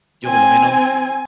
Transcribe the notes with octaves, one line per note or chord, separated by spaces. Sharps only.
C4 G#5